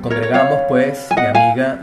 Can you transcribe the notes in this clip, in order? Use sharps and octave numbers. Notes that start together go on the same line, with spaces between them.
A#4 C#5
A#4 C#5
C#5 F5
G#5
D#5 F#5
F5 G#5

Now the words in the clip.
congregamos pues mi amiga